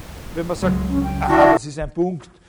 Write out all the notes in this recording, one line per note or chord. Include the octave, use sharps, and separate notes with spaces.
C#2 F#3 G#3
C#4
G5
D4 E4 F#4